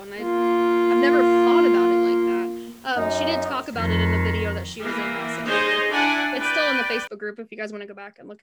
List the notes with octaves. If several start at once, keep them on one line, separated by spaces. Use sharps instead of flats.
A#3 F4
F#2 D#4
F2 D#3
E3 A#3
D#4 G#4 C5 C#5 D#5
D4 E4 D5 F#5 G#5
B4 D5 G5